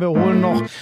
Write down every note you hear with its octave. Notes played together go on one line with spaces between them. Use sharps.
G#2 A3
A2
A#2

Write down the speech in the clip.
Wir holen noch